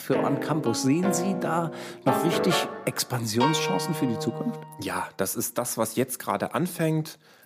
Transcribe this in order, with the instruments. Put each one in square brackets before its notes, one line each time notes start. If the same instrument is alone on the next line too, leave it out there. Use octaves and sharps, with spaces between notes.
[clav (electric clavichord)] C3 D#3 A3
C#4
B2 F#3 F4
G#3 A3 C#4 G4 A4
E2 G2 B2 A3
F#4 A4 C#5 D5 F5
[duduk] D#3 [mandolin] A#4 C5 C#6 [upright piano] A#5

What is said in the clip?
für On Campus, sehen Sie da noch richtig Expansionschancen für die Zukunft? Ja, das ist das, was jetzt gerade anfängt.